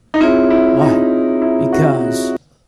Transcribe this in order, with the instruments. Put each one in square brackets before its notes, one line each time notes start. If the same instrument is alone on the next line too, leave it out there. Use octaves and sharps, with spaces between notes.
[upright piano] D#4
[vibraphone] C4 F4 G#4 C#5 [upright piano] E4
[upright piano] E4
D#4
E4
F#4